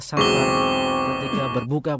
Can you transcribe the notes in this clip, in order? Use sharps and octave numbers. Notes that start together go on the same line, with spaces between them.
B1 E2 G#3 C4 F#4 C#6 D6 G7